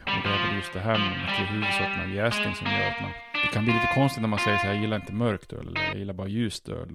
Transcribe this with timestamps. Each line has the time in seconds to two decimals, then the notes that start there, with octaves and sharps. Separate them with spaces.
0.08 G3
0.26 F3
0.95 F3
1.28 G3
1.63 G3
2.32 G#3
2.66 A#3
3.35 D4
3.69 F4
4.38 F4
5.76 D#4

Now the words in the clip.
Och det är väl just det här med de här tre huvudsorterna av jäsning som gör att man... Det kan bli lite konstigt när man säger så här, jag gillar inte mörkt öl eller jag gillar bara ljust öl.